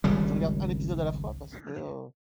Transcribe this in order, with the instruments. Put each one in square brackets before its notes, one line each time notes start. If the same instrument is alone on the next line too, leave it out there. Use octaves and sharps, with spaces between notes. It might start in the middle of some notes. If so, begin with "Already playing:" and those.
[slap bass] G#1 C#2 C#3 G3